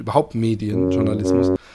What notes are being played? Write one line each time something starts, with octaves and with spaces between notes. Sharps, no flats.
F#2
F#2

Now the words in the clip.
überhaupt Medienjournalismus